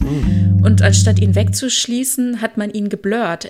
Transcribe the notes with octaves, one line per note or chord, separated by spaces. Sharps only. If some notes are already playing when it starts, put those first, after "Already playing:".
C#4
G2 F3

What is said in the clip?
Mm. Und anstatt ihn wegzuschließen, hat man ihn geblurrt.